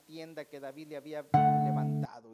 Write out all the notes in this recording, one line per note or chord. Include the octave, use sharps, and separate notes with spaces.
D3 A3 F#5